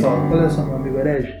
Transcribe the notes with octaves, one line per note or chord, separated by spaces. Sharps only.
G1 F#2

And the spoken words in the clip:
só, olha só, meu amigo Herege.